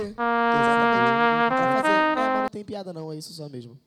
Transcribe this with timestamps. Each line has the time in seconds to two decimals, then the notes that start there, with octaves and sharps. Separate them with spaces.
0.20 A#3
1.50 C4
1.83 D#4
2.15 C4